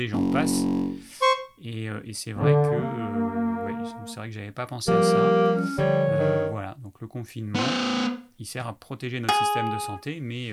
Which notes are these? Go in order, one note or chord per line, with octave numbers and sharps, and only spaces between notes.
F#1
C5 C#6
D3
A#3
F3 G3 A#3 G4
C#4
D3 F3 G3 C#5
D#3
B3 C5
G#4